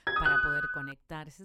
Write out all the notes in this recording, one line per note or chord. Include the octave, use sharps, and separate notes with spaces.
G#6
D#6
F#6